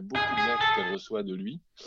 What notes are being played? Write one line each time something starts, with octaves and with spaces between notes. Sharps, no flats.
G#4
G#4
A4